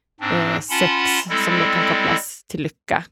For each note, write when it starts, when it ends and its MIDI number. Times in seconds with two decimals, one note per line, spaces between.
0.20 0.56 44
0.20 0.56 60
0.20 0.56 62
0.70 1.20 61
0.70 1.20 65
0.70 1.20 78
0.70 1.20 81
0.70 1.20 83
0.70 1.20 84
1.29 2.16 55
1.29 2.16 56
1.29 2.16 60
1.29 2.16 64
1.29 2.16 69